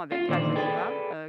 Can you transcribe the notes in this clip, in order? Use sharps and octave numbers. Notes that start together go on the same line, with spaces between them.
F4
A#2 D3 D#3 C5 D5
G#4 A4 B4 D5 G5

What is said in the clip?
avec Al Jazeera, euh,